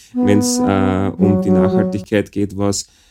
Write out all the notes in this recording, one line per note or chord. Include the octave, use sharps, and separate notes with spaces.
B3
F#3
F#3
F#3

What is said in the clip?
wenn es äh, um die Nachhaltigkeit geht, was